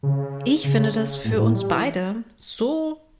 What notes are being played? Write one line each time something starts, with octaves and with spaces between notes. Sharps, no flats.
C#3
C#3
C#3
A2
G2
A2
G3
E3